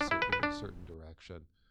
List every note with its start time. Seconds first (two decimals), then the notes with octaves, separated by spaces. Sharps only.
0.01 D4
0.11 E4
0.22 B4
0.33 B4
0.43 D4